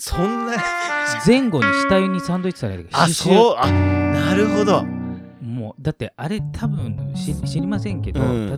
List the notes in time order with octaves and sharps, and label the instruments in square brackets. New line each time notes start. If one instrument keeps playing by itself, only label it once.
[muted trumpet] G4
F4
D4
[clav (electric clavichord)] C#4
[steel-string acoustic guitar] F#2 B2 D#3 [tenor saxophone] D4
[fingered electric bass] D3
D3
G#2
C#3
F#3
D2
C#3
C#4
A2
G#2
C#2
D#3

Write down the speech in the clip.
そんな前後に死体にサンドイッチされるあそう？あなるほどもうだってあれ多分知知りませんけど、うん。